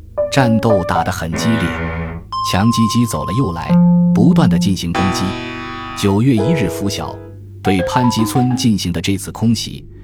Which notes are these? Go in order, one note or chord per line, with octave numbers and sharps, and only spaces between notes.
D5
C#4
D5
F#5
E2
C6
F3
B2 E4 G5
E4 G#4 A#4 B4
F#5
C5
A5
B5
D#4
F#5
C4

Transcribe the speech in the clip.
战斗打得很激烈，强击机走了又来。不断的进行攻击。九月一日拂晓，对潘吉村进行的这次空袭，